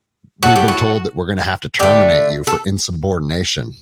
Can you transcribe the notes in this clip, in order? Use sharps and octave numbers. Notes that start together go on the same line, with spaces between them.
A2 F#3 A3 F#4
G4
F#4
D3 A3 G4
A4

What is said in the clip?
we've been told that we're going to have to terminate you for insubordination.